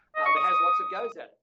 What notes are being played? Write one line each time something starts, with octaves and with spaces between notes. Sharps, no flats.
D#5
C#6
D#6